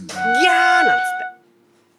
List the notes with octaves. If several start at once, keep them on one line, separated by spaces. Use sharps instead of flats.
F#5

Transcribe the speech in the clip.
ギャーなんつって。